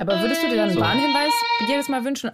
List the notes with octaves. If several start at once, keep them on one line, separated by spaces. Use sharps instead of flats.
E4
A#4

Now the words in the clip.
Aber würdest du dir dann einen So. Warnhinweis jedes Mal wünschen?